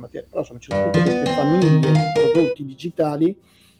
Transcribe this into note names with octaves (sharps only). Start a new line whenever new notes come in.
G2
F3
B3
C4
D#3
D#3
F5
A#4
B4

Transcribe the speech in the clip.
materia, però insomma ci sono tutte queste famiglie di prodotti digitali